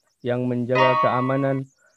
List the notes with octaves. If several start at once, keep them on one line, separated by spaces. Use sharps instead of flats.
D#5 A#5 B5 C#6